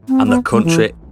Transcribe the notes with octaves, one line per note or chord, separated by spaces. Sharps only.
C4
B3
G#3
E3